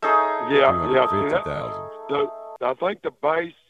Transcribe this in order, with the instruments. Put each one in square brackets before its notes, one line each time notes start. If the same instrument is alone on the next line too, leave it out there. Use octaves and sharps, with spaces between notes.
[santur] A3 D#4 G#4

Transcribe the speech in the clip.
Yeah, yeah. that, the I think the base